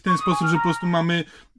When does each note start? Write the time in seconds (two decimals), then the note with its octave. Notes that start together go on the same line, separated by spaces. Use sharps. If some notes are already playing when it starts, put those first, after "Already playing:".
0.06 C#6
0.18 D#6
0.30 G#5
0.42 F6
0.54 A#5